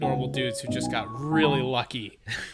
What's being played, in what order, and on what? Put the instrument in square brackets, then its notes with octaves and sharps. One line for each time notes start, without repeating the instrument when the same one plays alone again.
[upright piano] C#2 C#3 B3 F#5
C#5
B1 B2 F#3 B3 D#5
G#5
C#6
C#6
D#2 D#3 G#3 G#5
B5
G#5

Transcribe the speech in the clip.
normal dudes who just got really lucky